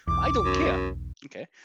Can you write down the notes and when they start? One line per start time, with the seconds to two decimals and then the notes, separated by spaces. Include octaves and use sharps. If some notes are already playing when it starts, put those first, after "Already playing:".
0.07 B1 E2 D6
0.45 F#2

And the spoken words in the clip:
I don't care. Okay.